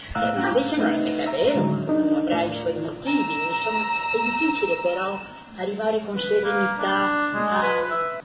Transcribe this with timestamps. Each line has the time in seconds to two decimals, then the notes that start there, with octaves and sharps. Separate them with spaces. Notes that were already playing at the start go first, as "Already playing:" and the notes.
0.15 A2 F5 F#5 A#5 E6 F#6
0.78 A3 D#4 B4 E5 F#5
1.26 E5 A#5
1.55 A2 D3 D#3 F#3 G#3
1.87 D4 D#4 A#4
2.32 D#2 A2 F4 A#4 D5
3.05 A#5 E6
6.16 B4
6.44 A#3
6.79 D4
7.33 G#3
7.63 B4
7.91 E5